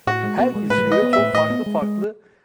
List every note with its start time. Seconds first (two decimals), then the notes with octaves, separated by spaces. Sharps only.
0.07 A2 F#4
0.23 G#3
0.39 B3
0.55 G#3
0.70 A2 B4
0.87 G#3 D#5
1.02 B3
1.13 E5
1.18 A2
1.33 A2 D#5
1.50 B3
1.66 G#3
1.82 G#3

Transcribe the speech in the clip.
Herkesin şey böyle kalmadı. çok farklı farklı